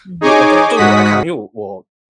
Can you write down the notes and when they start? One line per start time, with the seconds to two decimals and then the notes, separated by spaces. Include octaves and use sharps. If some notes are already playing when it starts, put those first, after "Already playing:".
0.21 D#4 G#4 C#5 D#5 G#5 D6
0.76 G#2 G#3 F#4 F#5 D#6 B6